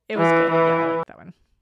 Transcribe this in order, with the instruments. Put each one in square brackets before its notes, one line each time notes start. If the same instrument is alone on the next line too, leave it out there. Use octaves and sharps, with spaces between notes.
[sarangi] E3
E3